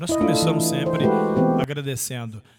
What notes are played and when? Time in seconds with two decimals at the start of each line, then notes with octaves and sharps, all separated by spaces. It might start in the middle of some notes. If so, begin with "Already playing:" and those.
0.09 E4 D#5
0.21 A3 D4 F4
0.42 E3
0.86 C5
1.00 G#3 A3 E4 F#4 G4 B4
1.36 E3 B3 C4 G4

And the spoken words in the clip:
Nós começamos sempre agradecendo,